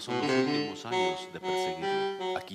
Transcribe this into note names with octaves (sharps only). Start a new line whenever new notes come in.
B2
D3
C3
D3
F#3
F#3
G3
F#3